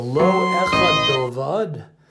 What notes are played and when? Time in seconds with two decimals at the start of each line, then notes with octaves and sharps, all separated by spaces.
0.19 F#3 C6
0.73 A1 D#5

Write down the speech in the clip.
lo echad bilvad,